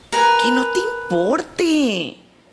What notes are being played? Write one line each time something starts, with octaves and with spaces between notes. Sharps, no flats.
A#4 B4 G#5